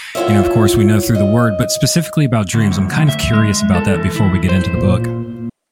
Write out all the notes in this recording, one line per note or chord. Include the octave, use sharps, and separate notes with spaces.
F#3 E4 F4 C#5 E5
D#5
D2
F#2
D2
E5
G#3
A4
E3
E4
C5
A#2